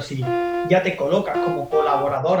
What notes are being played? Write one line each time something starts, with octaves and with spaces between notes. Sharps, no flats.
F4
F4
G4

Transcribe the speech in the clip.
si ya te colocas como colaborador